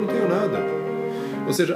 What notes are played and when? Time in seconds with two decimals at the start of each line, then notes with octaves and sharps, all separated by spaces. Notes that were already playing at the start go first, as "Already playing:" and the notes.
Already playing: D#3 G3
0.08 C4 D#5
0.24 D#3 D#5
0.39 G3 D#5
0.55 D#3 F5
0.71 D#3
0.87 A#3
1.02 A#3
1.18 C#3
1.33 G#3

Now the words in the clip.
não tenho nada. Ou seja,